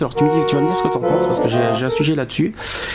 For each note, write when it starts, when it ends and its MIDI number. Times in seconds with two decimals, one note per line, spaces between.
0.16 0.95 66
0.16 0.95 70
1.02 1.35 38
1.02 1.35 53
1.02 1.35 54
1.02 1.35 65
1.02 1.35 69
1.02 1.35 71
1.36 1.46 53
1.36 1.46 57
1.36 1.46 59
1.36 1.46 62
1.36 1.46 63
1.52 1.76 48
1.52 1.76 57
1.52 1.76 65
1.52 1.76 75
1.52 1.76 79
1.88 2.01 69
1.88 2.01 70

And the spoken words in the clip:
Alors, tu, me dis, tu vas me dire ce que tu en penses, parce que j'ai un sujet là-dessus.